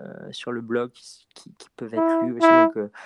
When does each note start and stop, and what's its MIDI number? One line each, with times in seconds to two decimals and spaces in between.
1.96 2.25 64
2.41 2.65 64